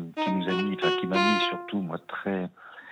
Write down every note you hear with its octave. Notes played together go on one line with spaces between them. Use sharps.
D#4
F#4
F#4
F4